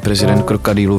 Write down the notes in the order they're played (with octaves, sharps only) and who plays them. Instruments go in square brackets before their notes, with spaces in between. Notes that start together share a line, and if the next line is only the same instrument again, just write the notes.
[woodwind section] C3 [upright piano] F#3